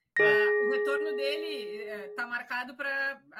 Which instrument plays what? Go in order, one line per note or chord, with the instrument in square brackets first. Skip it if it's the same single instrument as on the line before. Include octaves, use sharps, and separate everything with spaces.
[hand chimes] G#4 A#6